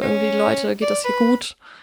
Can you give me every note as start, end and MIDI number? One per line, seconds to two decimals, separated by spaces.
0.02 0.69 61
0.82 0.99 74
1.05 1.34 71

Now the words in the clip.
irgendwie Leute, geht das hier gut,